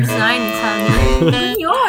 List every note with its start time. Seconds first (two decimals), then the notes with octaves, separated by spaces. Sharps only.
0.09 A2
0.97 C3
1.33 B3